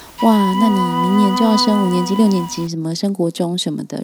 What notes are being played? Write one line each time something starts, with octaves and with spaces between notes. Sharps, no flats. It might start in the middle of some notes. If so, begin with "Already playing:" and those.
B5
B3